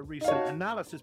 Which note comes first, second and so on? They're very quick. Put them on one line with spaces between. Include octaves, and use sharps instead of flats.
D#4 F5 C#5 A5 F#4